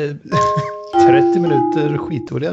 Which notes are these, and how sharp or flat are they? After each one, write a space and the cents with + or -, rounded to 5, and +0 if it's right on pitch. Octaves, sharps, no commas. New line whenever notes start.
G#4 +0 D#5 -15 C6 +30
F4 -30 G5 +0
D#4 +0 G#5 +0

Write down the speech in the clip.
eh, 30 minuter skitdåliga